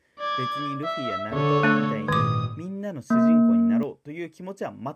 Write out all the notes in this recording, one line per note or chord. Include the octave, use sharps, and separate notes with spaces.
D5 G#6
E5
D3 A4 C#5
A3 D4
G#1 A#2 D#3 D6 D#6
A#3